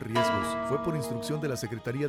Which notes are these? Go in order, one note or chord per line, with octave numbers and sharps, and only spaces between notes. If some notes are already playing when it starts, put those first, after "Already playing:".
A#3 E4 B5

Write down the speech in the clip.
riesgos. Fue por instrucción de la Secretaría